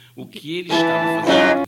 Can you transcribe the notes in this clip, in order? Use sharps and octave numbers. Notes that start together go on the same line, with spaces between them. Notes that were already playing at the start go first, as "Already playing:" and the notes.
E3 A5
G#2 F#3 C#4 E4 F4 D#5